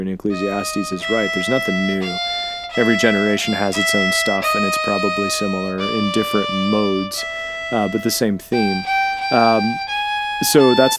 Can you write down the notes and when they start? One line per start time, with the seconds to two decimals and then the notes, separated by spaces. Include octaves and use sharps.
0.31 D#5
1.00 E5
2.02 F5
2.71 E5
3.39 F5
3.74 E5
4.42 D#5
5.79 D5
7.15 E5
8.52 G5
8.86 G5
9.20 G5
9.89 G#5
10.57 A5